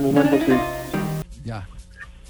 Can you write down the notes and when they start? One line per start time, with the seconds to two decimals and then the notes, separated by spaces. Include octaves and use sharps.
0.17 C#4
0.24 D4
0.33 D#4
0.41 E4
0.50 C3 D#4 F4
0.94 D#3 G3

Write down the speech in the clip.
momentos sí. Ya.